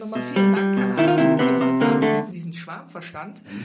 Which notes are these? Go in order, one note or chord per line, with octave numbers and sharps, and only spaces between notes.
B2
G3
G3
B2
D#3 E4
F4
C3 E4
C3 B3
C3
D3 A#3
D3 A3